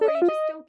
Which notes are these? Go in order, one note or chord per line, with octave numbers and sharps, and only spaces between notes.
A4
D#5
E5
F4
D#5